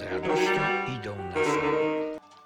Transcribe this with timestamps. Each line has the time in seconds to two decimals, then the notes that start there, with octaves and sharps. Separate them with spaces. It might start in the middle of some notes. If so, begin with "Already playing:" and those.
Already playing: D#4
0.10 F#2
0.22 F#3
0.28 D#3 G4
0.37 F#3
0.46 G3
0.56 G3
0.65 F#4
1.18 G4
1.35 D#3 F#4
1.45 D3
1.53 D#3
1.62 D3
1.72 D#3 D#4